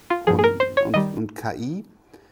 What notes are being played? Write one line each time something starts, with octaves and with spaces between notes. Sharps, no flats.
F4
G2 F3 G#4
G#4
A#4
C5
C#5
D#3 G3 D#5